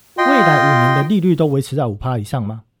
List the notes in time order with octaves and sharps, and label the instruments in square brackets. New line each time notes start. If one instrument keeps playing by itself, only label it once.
[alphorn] F4 [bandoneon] D#5 G5 C6